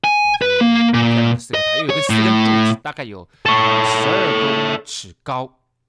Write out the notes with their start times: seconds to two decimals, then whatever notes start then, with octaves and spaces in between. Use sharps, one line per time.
0.04 G#5
0.42 B4
0.61 A#3
0.94 A#2
1.54 D#5
1.90 C#5
2.10 A2
3.46 A4 C#5